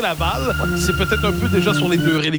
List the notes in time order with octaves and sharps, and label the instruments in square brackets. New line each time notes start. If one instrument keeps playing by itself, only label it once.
[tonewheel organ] D2 F6
D2
D2
F3
D2
D2
D2
F3
F#2
F3
D3
F3
D3 F#6